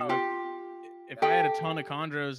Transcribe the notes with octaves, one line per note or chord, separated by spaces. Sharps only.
F4 G4
G4 A4 G5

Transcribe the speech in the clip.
solid. If, if Yeah. I had a ton of chondros